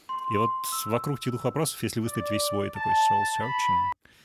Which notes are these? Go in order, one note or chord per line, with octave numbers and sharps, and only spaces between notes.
C6
E6
D5
A5
B5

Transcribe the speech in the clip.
И вот вокруг этих двух вопросов, если выставить весь свой такой soul searching,